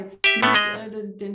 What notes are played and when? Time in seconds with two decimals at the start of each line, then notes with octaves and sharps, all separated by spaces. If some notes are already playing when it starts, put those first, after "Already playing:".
0.24 G4 E5
0.42 A2 A3 B3
0.55 G#3 D#5